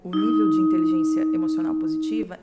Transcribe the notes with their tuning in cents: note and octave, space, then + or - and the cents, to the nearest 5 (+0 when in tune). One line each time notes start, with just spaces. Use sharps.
D#4 +20